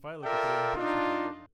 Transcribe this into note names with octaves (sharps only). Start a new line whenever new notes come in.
F4 A4 A#4 D5 E5 G5
D4 D#4 F4